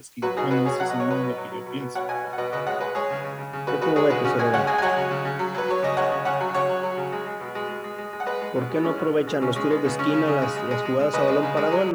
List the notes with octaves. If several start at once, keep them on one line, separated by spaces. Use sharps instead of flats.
F#3 F#4 B4
B2 D#4 G#4
B2 F#4 B4
B2 G#4 C#5
F#3 F#5
F#3 D#5
C#5
F#3 B4 D#5
B2
F#3
F#3
B2
B2
B2 C#5 F#5
B2 D#5 G#5
B2
F#5
B2 B4 D#5
C#3 B4 D#5
G#3 C#5 F#5
G#3 B4 D#5
G#3 G#4 C#5
C#3
C#3
C#3
C#3
C#3 F#4 B4
G#3 F#4 B4
G#3 G#4 C#5
C#3 F#4 B4
C#3 C#4 F#4
G#3 D#5 G#5
C#3 C#5 F#5
G#3 D#5 G#5
G#5
F#3 C#5 F#5
C#3
C#3
C#3
F#3
F#3 B4
F#3 C#5
C#3 D#5
C#3 C#5 F#5
C#3
C#3 C#5 F#5
F#3
C#3 C#5 F#5
F#3
F#3
C#3
G#3
G#3
B2
G#3
G#3
G#3
G#3
G#3
F#5
G#3 B4 D#5
G#3
B2
G#3
B3
G#3 C#4
B2
B2
G#3
C#3 C#4
G#3 C#4
G#3 B3
C#3 B3
C#3 C#4
C#3
C#3
G#3
G#3
G#3
G#3
G#3
C#3 B4 D#5
G#3
C#3
G#3
F#3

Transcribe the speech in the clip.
esquina. Bueno, eso es al menos lo que yo pienso. ¿Usted cómo ve, tesorera? ¿Por qué no aprovechan los tiros de esquina, las, las jugadas a balón parado? Bueno,